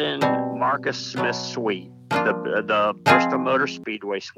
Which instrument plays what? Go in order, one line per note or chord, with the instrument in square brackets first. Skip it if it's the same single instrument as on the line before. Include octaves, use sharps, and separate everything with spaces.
[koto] B2 G3 C4
B2 F#3 B3
F3 A#3 D4 F4
F3 G#3 C4 F4 G#4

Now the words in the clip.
in Marcus Smith's suite, the the Bristol Motor Speedway